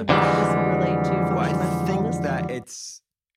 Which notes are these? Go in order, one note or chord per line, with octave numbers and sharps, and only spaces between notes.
F2 D3 E3 F3 G3 G#3